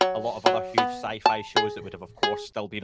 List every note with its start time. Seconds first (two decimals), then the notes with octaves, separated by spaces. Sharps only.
0.01 F#3
0.46 F#3
0.78 B3
1.26 A5
1.56 G#4
2.23 G#4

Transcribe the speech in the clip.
a lot of other huge sci fi shows that would have, of course, still been